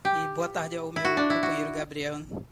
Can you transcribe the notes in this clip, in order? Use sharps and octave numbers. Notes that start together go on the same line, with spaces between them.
G4
E4
F#4
D4
E4
F#4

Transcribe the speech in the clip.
E boa tarde ao meu companheiro Gabriel.